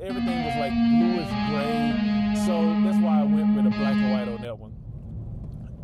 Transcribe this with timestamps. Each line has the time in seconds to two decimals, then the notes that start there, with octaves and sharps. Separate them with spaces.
0.10 B3
0.18 A#3
0.27 B3
0.40 A#3
0.70 A#3
1.00 G3
1.30 G#3
1.60 A#3
1.91 G#3
3.72 G#3
3.92 G#3